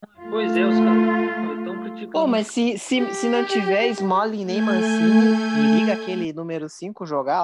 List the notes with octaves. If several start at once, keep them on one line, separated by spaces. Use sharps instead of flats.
A3 F4
G4
A3 G#5 G6 G#6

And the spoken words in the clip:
Pois é, os ah. caras estão criticando. Pô, mas se, se, se não tiver Smalling nem Mancini, periga aquele número 5 jogar